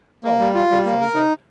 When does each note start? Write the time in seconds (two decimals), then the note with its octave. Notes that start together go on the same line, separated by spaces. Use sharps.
0.24 A#3
0.39 G3
0.55 F4
0.70 G3
0.85 A#3
1.00 A#4
1.15 D#4